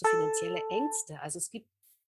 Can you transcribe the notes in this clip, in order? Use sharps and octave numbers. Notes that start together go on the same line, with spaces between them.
A4 A5